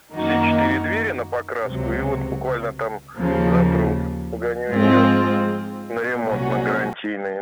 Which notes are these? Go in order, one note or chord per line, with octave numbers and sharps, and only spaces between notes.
F#2 D#3 A#3 D#4 F#4
C#2 C3 F#3
D#2 C#3 F3 A#3
G#2 F3 G#3 C4 F4
C2 A#2 F#3 C#4 F#4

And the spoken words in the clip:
все четыре двери на покраску, и вот буквально там завтра вот погоню ее на ремонт на гарантийный.